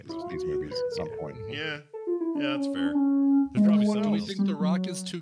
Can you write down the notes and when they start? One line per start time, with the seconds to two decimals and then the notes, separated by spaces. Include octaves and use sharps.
0.09 E4
0.21 F4
0.30 F#4
0.71 B4
0.92 A#4
1.11 A4
1.93 A4
2.07 F4
2.21 E4
2.35 D4
2.55 C#4
2.76 C#4
2.85 D4
2.95 C#4
3.57 G#3
4.39 G3
4.60 F#3